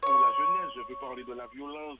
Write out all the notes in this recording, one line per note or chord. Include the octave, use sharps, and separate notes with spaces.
C#5 C#6